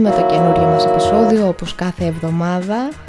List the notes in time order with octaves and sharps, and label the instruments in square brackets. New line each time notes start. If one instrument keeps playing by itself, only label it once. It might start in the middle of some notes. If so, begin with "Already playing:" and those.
[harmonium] D#3 F#3 A#3 E4 F#4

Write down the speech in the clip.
με το καινούριο μας επεισόδιο όπως κάθε εβδομάδα.